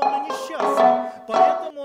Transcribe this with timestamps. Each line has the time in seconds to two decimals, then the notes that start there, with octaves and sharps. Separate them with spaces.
0.02 G#5
0.30 C5
0.60 G#3 C#4 C#5
0.77 B3 E5
1.34 F#4 E5